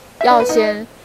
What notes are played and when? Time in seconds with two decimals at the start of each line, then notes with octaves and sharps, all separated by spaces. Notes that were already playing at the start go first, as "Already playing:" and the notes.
0.21 E5
0.30 D4
0.40 B4
0.49 D#4